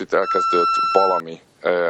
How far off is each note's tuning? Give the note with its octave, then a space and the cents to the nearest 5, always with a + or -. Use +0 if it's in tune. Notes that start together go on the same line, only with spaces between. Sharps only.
E6 +30